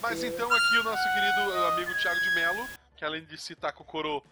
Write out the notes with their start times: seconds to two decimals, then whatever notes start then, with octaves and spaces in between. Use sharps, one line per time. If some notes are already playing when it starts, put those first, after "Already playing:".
0.51 F6
0.93 F#5
1.53 D#5
1.88 G#6